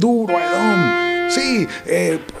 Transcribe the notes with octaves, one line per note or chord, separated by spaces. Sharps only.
F4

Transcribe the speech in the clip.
duro a Edom. Sí, eh,